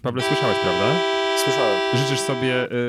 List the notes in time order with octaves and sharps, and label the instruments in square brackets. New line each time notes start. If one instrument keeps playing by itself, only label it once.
[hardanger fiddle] E4 G4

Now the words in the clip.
Pawle, słyszałeś, prawda? Słyszałem. Życzysz sobie